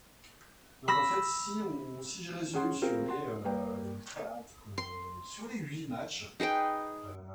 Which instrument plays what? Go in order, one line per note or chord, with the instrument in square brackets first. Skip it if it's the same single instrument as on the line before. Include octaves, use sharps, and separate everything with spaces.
[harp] B5 E6 A#6
[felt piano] C#4 G#4 F#5 C6
C4 F4 G4 G#4 A#4
F#5 C6
G3 A#3 A#4 B4 G5
[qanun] C6
D#4 G#4 B4 G5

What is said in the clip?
Donc en fait, si on si je résume sur les euh, 4 euh, sur les 8 matchs, euh,